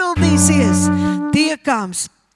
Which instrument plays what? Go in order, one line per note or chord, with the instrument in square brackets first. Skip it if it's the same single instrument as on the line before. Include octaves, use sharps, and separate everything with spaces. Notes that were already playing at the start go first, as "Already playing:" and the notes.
[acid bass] F#2 [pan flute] F#3 [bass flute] D4